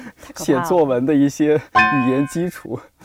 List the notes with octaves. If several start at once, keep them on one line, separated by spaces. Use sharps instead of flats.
F#5 C6 G6 A6 D#7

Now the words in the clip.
写作文的一些语言基础。